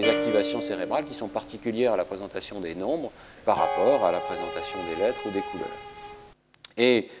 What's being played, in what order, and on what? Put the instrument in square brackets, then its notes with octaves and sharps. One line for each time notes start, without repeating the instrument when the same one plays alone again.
[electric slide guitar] D4 A#4 D5
[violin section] G#4 [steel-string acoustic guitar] C#5 F#5 G5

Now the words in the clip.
des activations cérébrales qui sont particulières à la présentation des nombres par rapport à la présentation des lettres ou des couleurs? Et